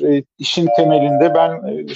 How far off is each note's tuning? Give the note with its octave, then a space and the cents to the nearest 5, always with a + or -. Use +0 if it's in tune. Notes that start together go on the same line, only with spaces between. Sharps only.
D5 +0 F5 +0